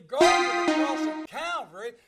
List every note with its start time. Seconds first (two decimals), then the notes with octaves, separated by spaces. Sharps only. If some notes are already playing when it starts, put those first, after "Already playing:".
0.21 F4 G5 D#6 B6 C7
0.68 D#4